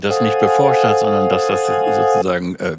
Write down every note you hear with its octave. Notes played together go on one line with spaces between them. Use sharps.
A4 C5 F5 F#5 G#5 D#6